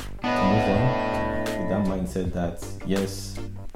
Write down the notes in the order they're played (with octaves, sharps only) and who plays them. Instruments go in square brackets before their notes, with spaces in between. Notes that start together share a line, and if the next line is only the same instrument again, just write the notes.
[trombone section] A2 [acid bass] B3 [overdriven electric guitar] D4 B4 [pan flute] D#5